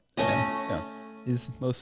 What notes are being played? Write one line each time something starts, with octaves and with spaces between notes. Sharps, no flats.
A3 C#4 D#5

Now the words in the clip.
Yeah. yeah, yeah, He's the most